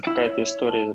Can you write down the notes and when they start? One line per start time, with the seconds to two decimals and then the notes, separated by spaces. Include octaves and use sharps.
0.07 E4 E6
0.23 C#5
0.68 A5